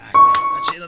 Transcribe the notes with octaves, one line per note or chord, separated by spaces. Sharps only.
C#6